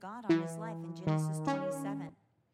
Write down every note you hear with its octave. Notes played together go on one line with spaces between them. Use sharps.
E3
D#3
C#4